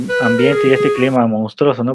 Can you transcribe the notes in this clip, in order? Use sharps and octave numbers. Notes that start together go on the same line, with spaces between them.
B4
B4
A#4
G#4
G#4
F#4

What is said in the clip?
ambiente y este clima monstruoso, ¿no?